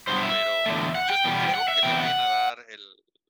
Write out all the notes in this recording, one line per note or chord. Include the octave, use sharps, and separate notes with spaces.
G2 F#3 B3 C5
E5
E2 D3 A3
F#5
G5
E2 B2 G3 B3
F#5
E5
C3 E3 B3 G5
F#5